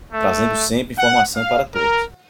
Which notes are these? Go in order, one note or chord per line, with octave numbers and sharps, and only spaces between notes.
A3
F#5
F5
A#4